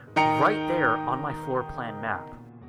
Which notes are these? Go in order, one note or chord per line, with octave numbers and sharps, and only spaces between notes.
D#3 D#4 G5 A#5 C#7